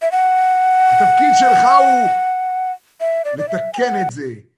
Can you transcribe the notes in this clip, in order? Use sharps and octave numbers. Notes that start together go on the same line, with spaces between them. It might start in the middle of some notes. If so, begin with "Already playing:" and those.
E5
F#5
E5
D5
D5
E5
G#5
F#5